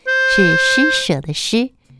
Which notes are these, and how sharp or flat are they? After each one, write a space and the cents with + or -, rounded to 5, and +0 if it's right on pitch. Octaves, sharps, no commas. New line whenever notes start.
C5 +5